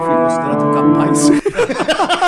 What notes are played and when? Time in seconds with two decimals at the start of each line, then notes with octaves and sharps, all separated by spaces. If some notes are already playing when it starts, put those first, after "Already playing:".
Already playing: E3 F#4
0.08 B3
0.46 D3 A3
0.84 E3
1.21 D4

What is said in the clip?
fui considerado incapaz.